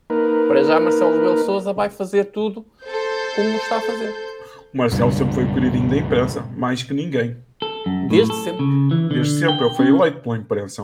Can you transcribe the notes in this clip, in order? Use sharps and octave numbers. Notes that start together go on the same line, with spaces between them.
A#3 D#4 A#4 B4
A4 C5 G6
C#2 G2 B2
A4
F#2
A2
A4
C#3
E3
D3
G5
C#4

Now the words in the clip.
Para já Marcelo Rebelo Souza vai fazer tudo como está a fazer. O Marcelo sempre foi o queridinho da imprensa, mais que ninguém. Desde sempre. Desde sempre. Ele foi eleito pela imprensa.